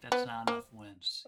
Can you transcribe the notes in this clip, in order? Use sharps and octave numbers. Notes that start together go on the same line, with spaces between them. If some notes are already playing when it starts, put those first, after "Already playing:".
B3
A#3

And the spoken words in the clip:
that's not enough wins.